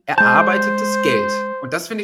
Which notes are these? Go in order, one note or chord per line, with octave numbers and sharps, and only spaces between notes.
G#3 C5 A5 G6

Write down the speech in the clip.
erarbeitetes Geld. Und das finde